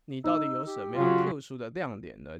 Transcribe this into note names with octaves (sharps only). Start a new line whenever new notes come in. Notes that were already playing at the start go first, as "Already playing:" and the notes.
D#4 E6
G4
C#3 F#3 F4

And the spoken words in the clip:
你到底有什么样特殊的亮点呢？